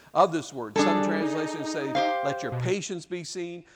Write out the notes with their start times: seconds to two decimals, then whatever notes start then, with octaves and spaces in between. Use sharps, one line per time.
0.76 G3 D4 G#4 A4
1.23 D#4
1.95 G4 C5 F5
2.52 B2